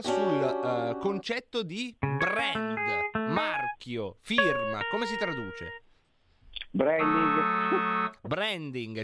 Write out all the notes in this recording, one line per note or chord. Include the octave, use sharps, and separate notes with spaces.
C#4 D4 F#4 G4
C#3
C#5
C#4
A3
G#4
A3
D#4
G#5
C#5
A#4
F#3 A3 A4 C#6 D#6 E6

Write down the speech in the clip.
sul eh, concetto di brand, marchio, firma, come si traduce? Branding. Branding,